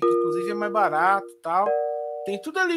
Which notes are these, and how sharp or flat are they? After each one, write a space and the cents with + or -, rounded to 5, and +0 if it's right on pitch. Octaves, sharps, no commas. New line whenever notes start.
F4 +0 A#4 +10 D#6 -40
A#4 +0 D5 +0 F#5 +0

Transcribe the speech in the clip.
que inclusive é mais barato tal. Tem tudo ali